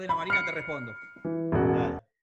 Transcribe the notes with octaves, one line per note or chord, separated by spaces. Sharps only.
B5
F6 C7 C#7
E3
E1 A1 F#4